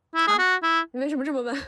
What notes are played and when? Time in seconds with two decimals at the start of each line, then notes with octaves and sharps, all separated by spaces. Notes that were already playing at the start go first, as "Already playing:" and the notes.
0.16 E4
0.28 G#4
0.39 F#4
0.63 E4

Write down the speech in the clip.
哈，你为什么这么问？